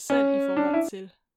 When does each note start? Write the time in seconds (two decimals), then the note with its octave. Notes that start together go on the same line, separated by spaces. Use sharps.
0.10 C#4
0.57 D4
0.74 E4